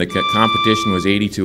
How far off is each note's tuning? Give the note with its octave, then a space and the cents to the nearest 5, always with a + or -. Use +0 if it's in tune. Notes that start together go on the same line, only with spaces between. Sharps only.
D6 +0